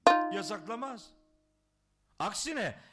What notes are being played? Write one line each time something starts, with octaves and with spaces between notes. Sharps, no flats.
D#4 F4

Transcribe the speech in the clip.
yasaklamaz. Aksine